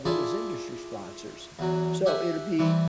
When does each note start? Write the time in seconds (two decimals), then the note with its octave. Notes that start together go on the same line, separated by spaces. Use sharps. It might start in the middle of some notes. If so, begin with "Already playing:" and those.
0.05 E4 F4 G#4 A4 D5
1.59 E2 F#3
2.06 G4 E5 F#5 G#5
2.59 E3 G3 C4